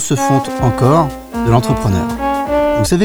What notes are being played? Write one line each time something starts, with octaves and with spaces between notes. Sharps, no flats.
C#4
C4
A#3
A3
A#3
C#4
D4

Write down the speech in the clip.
se font encore de l'entrepreneur. Vous savez